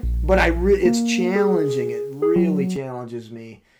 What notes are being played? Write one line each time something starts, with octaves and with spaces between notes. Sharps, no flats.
A#1
A#3
G#4
G#4
F#3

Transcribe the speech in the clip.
but I re- it's challenging. It really challenges me,